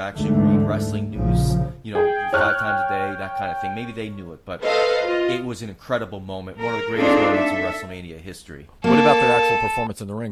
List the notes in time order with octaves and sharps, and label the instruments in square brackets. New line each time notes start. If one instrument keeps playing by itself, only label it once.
[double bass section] D2 G#2 D3 E3 A3
A#1 C#3 F3
[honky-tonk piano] G#4 [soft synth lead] G5
[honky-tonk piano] C#5 F6 F#6
[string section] A4 B4 C5 D#5 F5
F4 D#5
[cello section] A#4
C4 D4 D#4 F4 G#4 A4
A4 E5
[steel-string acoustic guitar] A#3 [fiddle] A4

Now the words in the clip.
actually read wrestling news. You know, five times a day, that kind of thing. Maybe they knew it, but it was an incredible moment, one of the greatest moments in WrestleMania history. What about their actual performance in the ring?